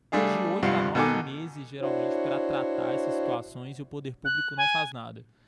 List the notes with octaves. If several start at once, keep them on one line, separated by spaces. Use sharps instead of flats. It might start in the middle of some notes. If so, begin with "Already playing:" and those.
G3 A3 D4 G#4 F5
G#1 G2 C3 F3 F5 F#5
B2 D#3 A4 F#5 G#5 D6
D4 E4 F#4 C5 C#5
F#6
G#5